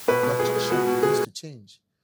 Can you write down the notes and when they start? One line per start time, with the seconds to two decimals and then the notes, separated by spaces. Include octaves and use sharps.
0.08 B2 B4
0.23 B2
0.39 B3 G#4
0.56 G#3
0.70 B3 F#4
0.87 B2
1.03 G#3 G#4